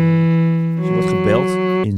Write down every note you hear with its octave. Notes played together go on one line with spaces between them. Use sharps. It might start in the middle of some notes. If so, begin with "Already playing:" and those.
Already playing: E3
F#3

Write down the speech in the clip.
ze wordt gebeld in